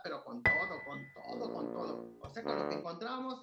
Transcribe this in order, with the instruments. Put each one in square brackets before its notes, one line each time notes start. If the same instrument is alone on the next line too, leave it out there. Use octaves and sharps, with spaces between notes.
[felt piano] B6
[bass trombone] A#1
D2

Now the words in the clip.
pero con todo, con todo, con todo. O sea, con lo que encontramos